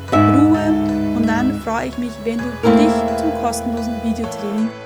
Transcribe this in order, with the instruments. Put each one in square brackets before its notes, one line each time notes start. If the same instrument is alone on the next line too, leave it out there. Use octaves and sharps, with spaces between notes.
[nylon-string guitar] G#2 E5
A3 A#3 C4 E4 G#4 A#4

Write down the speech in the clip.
Ruhe und dann freue ich mich, wenn du dich zum kostenlosen Videotraining